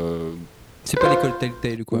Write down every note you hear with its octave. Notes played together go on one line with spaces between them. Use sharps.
F4 B4 C5